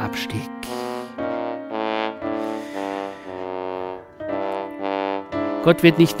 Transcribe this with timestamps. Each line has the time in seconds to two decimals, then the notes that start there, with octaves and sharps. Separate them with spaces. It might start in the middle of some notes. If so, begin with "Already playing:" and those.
Already playing: A#3 C4
0.67 B2
1.18 A#2 C#4 D#4
1.71 A2
2.22 A2 D4 E4
2.74 G2
3.25 F#2
4.20 D#4
4.29 G2 D4 E4
4.80 G2
5.32 G#2 D4 E4
5.84 G#2